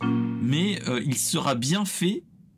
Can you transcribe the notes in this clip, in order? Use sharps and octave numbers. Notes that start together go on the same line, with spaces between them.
A#2 F#3 A#3 C#4 F4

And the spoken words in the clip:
Mais euh, il sera bien fait